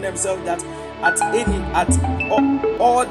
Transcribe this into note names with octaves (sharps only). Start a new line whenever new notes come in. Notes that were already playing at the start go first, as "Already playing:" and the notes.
F#6
G#5
C2
F2
G5
E7
C#4
A4